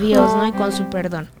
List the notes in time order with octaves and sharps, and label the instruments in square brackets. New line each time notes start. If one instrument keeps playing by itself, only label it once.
[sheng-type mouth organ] A3
[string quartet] G3 C4 G4